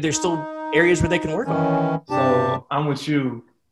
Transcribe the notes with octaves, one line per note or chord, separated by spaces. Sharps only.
D#4
D#3 E3 C#4
G2 C3 D4 G4 A5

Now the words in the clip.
there's still areas where they can work on? So I'm with you.